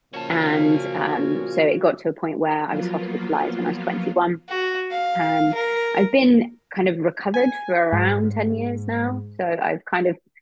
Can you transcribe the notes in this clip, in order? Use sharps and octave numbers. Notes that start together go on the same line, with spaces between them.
A#2 C#3 F3 C#4 F#4 A5
F3 F#3 A#3 B3 F4
F#4
F5
A#4
G#5
G#2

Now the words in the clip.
And um, so it got to a point where i was hospitalized when i was 21 um, I've been kind of recovered for around 10 years now. So I've kind of